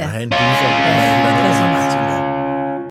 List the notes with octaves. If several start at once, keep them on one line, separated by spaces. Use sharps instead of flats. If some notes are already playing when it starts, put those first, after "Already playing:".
C#4 F4